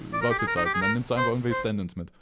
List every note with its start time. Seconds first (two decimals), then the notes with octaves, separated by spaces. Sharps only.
0.13 D5
0.22 A#4
0.30 G4
0.39 G#4
0.47 A#4
0.57 D#4
0.65 G4
0.74 G#4
0.82 A#4
1.17 C5
1.51 C5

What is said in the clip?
läuft jetzt halt. Und dann nimmst du einfach irgendwelche Stand-ins mit.